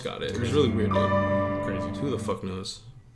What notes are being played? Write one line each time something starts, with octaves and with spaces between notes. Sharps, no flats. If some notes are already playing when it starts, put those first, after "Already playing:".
D2 G2
D5 B5 D6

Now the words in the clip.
got it. It was really weird, dude. Crazy. Who the fuck knows?